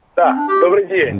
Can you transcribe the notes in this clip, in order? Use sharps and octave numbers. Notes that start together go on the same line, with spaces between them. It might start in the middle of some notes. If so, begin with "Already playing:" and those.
C4
D4
G4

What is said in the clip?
Да, добрый день.